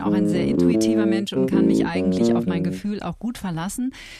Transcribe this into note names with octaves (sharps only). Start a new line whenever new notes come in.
G#2
C#2
F2
A2
C3
A1
F#2
A#2
F#2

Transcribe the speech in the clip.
auch ein sehr intuitiver Mensch und kann mich eigentlich auf mein Gefühl auch gut verlassen.